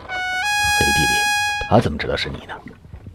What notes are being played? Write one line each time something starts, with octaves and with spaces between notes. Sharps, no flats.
F#5
G#5